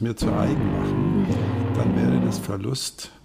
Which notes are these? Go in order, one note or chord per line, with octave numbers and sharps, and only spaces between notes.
F#1 F2 A2 D#3
G1
G2 A#2 A#3 C4
G#1 G#2 F#3 B3